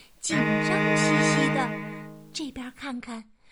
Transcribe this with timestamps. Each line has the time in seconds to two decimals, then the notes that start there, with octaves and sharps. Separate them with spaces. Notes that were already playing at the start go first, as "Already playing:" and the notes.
0.29 D#3 G#3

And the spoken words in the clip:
紧张兮兮的，这边看看，